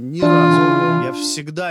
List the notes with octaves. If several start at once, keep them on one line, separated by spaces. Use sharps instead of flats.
E3 D4 F4